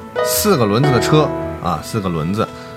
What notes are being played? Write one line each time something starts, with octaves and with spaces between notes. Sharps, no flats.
B4 D#5
D#2 E4 F#4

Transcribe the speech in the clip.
四个轮子的车啊，四个轮子